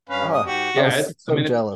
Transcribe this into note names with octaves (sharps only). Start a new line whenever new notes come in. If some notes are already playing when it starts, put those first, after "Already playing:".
G2 C#4 B4 F5
D#6
G#2 F#4 G4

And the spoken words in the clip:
Oh, yeah, it's, so I mean, jealous.